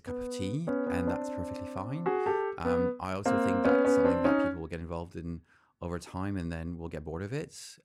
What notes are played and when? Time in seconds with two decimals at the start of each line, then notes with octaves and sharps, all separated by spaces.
0.07 B3
0.67 B3 C#4
0.86 B3 C#4
1.07 C4 D4
2.06 F#4 G#4
2.26 G4 A4
2.65 B3
3.25 A#3 C4
3.65 B3 C#4
3.85 B3 C#4
4.04 C4 D4
4.25 C#4 D#4